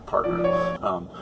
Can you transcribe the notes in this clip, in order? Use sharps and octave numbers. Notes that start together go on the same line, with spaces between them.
F3 D5
C#5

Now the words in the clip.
partner. Um,